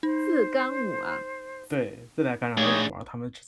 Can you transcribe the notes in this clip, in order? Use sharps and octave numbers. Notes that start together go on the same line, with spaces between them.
D#4 C5
A3 D4 D#4 G4 G#4 C#5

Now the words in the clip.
自干五啊，对，自带干粮的五毛，他们